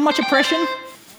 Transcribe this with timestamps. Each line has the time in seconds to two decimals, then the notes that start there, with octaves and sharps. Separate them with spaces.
0.11 C5
0.23 G5
0.34 D5
0.45 C5